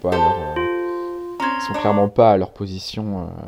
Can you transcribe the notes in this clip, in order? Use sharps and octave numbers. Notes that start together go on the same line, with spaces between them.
G4 A4 C5
F4
C4 C#4 A#5 C6 G#6
D4 C#5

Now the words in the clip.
pas à leur. euh, ils sont clairement pas à leur position euh,